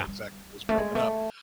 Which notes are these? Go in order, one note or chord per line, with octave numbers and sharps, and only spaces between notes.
G3
A3
G#3
A3